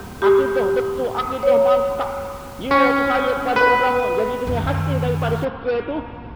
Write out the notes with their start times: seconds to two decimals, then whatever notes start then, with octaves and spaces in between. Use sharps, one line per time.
0.22 G4
1.43 C#5
2.71 C#4
3.56 B4
4.47 F#2 D#3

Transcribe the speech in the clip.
akidah betul akidah mantap. Jiwa tu saya kepada agama. Jadi dengan hasil daripada suka itu